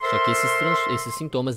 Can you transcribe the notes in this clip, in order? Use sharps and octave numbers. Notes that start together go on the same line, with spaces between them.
A4 A#4 C5 E5 C6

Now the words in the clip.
só que esses, esses sintomas